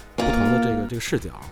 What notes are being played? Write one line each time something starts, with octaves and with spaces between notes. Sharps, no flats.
A#3 F4